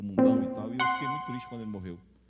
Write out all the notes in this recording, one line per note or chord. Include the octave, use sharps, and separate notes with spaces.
A#2 C4
F#5 C6